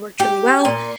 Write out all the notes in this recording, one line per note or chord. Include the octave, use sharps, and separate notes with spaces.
G4
A#2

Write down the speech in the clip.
worked really well,